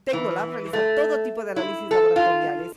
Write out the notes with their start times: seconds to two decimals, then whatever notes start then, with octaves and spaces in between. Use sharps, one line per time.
0.13 E3
0.73 A3
1.56 E4
1.91 A4
2.16 F4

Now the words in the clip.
Tecnolab realiza todo tipo de análisis laboratoriales.